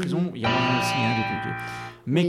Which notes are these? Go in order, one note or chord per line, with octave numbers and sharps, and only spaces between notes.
A#1 G5 B5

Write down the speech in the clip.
prison, il y a moyen aussi, hein, de, de- de- mais Oui.